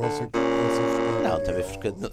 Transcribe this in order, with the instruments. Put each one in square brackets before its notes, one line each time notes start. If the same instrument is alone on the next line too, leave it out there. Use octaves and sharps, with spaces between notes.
[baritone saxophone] D3
[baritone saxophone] A#2 [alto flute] C#4
[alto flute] C#5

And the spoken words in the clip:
você, que, que você frequenta? Não, também frequento.